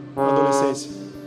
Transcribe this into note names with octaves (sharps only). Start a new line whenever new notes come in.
C#3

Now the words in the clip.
na adolescência.